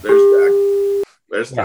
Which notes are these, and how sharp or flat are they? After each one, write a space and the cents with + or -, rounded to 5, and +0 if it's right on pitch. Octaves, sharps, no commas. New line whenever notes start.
G4 +35